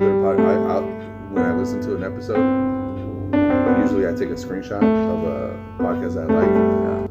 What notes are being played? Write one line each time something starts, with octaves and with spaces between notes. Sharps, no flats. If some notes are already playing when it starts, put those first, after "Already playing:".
Already playing: G3
A3
B3
C4
D4
C4
B3
A3
B3
A3
G3
A3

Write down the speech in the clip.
their pod. I, I when I listen to an episode, usually I take a screenshot of a podcast I like, Yeah.